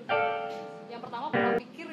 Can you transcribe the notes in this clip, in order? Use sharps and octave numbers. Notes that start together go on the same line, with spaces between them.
A4 D5 F5 G5
G3 A#3 B3